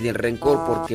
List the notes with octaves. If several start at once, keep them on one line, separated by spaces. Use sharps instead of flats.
E3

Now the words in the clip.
del rencor, porque